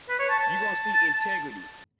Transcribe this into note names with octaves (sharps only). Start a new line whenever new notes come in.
B4
C#5
A5
A5